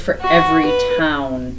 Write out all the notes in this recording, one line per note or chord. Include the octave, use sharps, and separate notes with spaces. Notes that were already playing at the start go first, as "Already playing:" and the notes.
F#4
B4